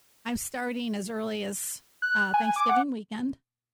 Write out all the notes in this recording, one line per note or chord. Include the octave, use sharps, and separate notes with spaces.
F#6
G#5
D6
F#5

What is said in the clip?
I'm starting as early as uh, Thanksgiving weekend.